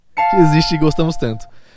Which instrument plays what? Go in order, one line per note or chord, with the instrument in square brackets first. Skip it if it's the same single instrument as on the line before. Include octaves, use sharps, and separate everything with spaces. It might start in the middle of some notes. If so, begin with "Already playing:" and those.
[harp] F5 A5 C#7